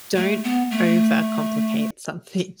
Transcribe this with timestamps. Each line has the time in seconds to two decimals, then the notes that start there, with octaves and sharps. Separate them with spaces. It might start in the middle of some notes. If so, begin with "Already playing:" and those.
0.16 A3
0.44 B3
0.71 A3